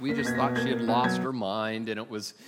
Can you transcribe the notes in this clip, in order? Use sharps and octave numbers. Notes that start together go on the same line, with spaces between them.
A#3 B6
A#6
B2 G#6
A#6
B2
A#3 G#6
A#3
B2
F#3 G#6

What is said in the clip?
We just thought she had lost her mind and it was,